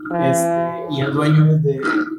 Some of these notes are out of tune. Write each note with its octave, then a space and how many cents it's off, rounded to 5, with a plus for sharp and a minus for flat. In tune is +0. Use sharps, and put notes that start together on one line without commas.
E3 +45